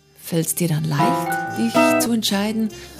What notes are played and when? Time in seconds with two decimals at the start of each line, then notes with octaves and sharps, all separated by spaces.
0.98 E3 F3 F5 B5
1.26 G5 F#6
1.74 B3 D#4 E5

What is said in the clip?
Fällt es dir dann leicht, dich zu entscheiden?